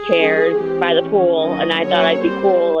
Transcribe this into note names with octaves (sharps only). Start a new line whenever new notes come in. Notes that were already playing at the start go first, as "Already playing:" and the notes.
Already playing: G#4
F3 G#3 C#4
E3 G#3 C4 G4
E3 G#3 C#4
D#3 F#3 A#3 C#4 D#5
D3 F#3 A#3 C#4 C#5
G3 C4 C5